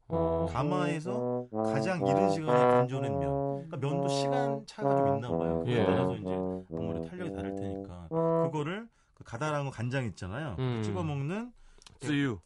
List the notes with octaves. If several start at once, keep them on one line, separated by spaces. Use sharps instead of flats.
E3
D3
B2
A2
G2
B2
C#3
C#3
C#3
E2
F#2
F#2
E2
G2
E3